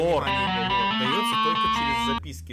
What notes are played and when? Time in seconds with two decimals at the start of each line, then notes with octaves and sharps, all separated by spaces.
0.27 G3
0.47 F#3
0.70 G3
0.91 A3
1.06 B3
1.12 A#3
1.33 A3
1.55 A3
1.76 A#3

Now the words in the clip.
понимание его лор дается только через записки.